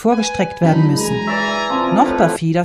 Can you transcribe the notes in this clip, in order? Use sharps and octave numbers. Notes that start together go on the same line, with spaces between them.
B4 G#5
E3 F#3 D4 D#4 B5
G#3 G#5 A#5
E3 D5 E5
F3 C4
A2 B4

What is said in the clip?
vorgestreckt werden müssen. Noch perfider